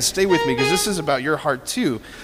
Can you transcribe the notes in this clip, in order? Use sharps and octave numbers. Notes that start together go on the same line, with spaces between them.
A#4 A#5
G#4 G#5